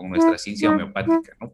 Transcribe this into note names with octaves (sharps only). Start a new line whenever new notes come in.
E4
D#4
E4